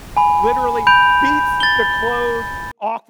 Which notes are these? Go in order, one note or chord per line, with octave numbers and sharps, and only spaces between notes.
G#5 B5
B5 G6 D7 F7
A6 G7